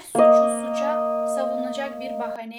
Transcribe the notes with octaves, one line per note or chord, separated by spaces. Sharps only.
A#3 D#5